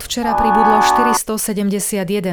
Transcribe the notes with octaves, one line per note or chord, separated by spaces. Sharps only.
B3 D4 F#4 G#5